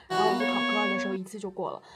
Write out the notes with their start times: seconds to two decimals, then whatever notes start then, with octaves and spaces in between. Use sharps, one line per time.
0.11 E3 D4 F#4 G4
0.27 A#3 B3
0.40 C#5